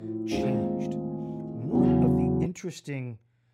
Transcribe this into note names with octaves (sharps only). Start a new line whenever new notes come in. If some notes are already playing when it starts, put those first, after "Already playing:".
Already playing: A2 F3
D#2 D#3 G#3 C4 F4
E2 C#3 F#3